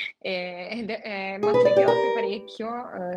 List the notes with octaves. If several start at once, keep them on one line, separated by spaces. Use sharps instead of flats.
G#4
B4
D5
G4
A#4